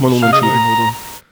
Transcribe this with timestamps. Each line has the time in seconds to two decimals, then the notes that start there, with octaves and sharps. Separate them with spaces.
0.23 F5
0.33 D#5
0.43 A#5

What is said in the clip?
wir einen Unentschieden, oder?